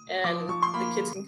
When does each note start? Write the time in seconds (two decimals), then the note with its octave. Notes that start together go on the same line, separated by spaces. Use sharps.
0.24 F3 D6
0.49 F3 C#6
0.62 C6
0.74 A#3 B5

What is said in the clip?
and the kids can